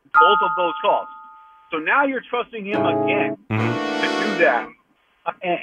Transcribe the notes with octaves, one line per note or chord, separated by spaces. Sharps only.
A5 D#6 F6
A2 C#3 D#4 G#4 E5
E3 A3 A#3 D4 F#4